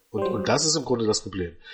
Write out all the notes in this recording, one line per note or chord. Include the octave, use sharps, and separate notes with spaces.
F#3 G3 C5